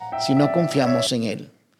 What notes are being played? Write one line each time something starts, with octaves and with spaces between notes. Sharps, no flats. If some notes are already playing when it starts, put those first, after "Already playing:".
Already playing: F#5 A#5
E5 G5
E5
D5
E5
D5
C#5 E5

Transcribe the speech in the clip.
si no confiamos en Él.